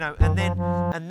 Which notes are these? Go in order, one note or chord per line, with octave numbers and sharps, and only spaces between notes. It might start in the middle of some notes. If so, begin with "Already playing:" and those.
F#2 D#3
F3
F3